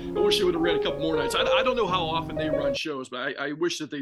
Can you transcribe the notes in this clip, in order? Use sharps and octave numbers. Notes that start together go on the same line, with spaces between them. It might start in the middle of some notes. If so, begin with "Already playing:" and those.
Already playing: C#2 C#3 F3
G#4
G4
G#4
C#5
A#4
A#4
C5
F2 C3 D#3
D#5
C#5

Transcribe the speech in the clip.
I wish they would have ran a couple more nights. I, I don't know how often they run shows, but I, I wish that they